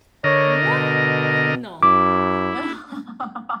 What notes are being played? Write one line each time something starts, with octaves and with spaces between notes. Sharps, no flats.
D3 A#4 C#5 D#5
B2
F#2 E4 D6